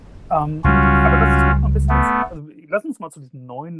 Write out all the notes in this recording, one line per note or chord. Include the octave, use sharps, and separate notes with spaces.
C#2 F#3 G3 C#4 F4 F#4
A3 B3